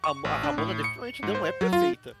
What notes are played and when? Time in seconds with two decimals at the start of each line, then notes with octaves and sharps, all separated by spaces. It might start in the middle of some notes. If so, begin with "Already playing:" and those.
0.04 C#6
0.25 A1
0.43 D4
0.58 A2
0.84 C#7
1.23 G#2
1.35 C5
1.61 F#3
1.73 F4